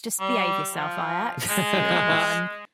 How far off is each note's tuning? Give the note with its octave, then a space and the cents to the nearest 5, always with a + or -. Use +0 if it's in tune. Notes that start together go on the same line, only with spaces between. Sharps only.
G3 -25
F3 +0
G#3 -5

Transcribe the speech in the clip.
Just behave yourself, Ajax. Yeah. Come on.